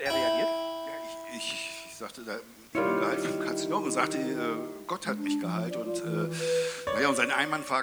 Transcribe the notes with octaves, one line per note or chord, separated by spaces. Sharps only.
E4 G5
D#3 G3 E4 F4 G4 A#4 C#5 C#7
G#3
D4
F3
F3
D5
F4
E3
B4
C#5 D5